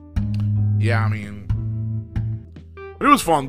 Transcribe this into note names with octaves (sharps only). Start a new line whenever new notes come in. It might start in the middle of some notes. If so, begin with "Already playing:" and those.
G#2
A2
A2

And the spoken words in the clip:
yeah, I mean, it was fun.